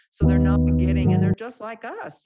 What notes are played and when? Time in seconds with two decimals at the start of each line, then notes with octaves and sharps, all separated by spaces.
0.22 D#2 D#3 G#3 B3
1.04 G#2 D#3 F#3